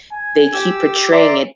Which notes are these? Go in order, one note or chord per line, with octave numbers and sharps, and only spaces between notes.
G#5
G4 E6
D5 E5 A#5 C6